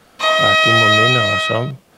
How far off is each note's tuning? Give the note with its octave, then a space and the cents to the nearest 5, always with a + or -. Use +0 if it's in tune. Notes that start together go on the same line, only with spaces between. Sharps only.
D#5 +35